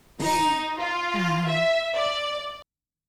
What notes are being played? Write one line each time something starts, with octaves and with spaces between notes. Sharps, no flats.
D#4
F4
E5
D5